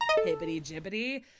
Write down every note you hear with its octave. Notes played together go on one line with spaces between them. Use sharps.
A#5
D#5
A4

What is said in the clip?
hibbity jibbity,